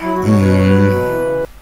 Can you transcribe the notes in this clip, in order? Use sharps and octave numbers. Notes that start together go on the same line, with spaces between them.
F#3 E4
B2 F#4
C#5
B2 B4
C#5
F#3
B4
F#3
B2
E3
C#3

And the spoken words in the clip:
Mm.